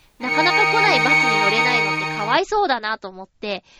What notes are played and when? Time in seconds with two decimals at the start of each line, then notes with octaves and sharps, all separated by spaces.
0.24 D#3 A#4 G5 D#6 C#7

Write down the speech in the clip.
なかなか来ないバスに乗れないのってかわいそうだなと思って、